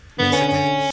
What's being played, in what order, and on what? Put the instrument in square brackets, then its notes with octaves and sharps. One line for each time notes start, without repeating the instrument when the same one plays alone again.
[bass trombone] D3 [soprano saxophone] B3
[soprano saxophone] C#4
C#4